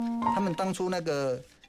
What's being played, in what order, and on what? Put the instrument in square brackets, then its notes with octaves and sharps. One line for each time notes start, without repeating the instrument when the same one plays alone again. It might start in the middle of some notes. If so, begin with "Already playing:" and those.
Already playing: [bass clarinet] A#3
[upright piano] C6
A#5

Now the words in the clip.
他们当初那个